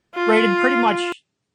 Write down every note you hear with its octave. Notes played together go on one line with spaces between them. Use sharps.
F4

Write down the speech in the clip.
rated pretty much